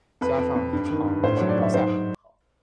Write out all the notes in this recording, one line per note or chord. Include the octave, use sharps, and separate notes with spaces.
F2 B4
F2
F2
G2
D#3
G2
A2 C5
F#3 C#5
D5
F#3 E5
G#2 C5